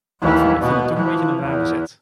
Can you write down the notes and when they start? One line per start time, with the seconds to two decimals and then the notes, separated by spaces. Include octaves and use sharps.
0.21 D#2 E3
0.61 B2 B3
0.96 E3 F3
1.42 E2